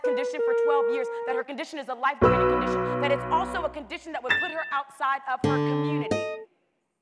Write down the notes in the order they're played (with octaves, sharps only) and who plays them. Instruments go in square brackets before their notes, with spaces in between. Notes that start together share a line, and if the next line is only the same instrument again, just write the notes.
[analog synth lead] B4
A#4
[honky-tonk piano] B1 B4 E6
A6 E7
[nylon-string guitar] D3
D#5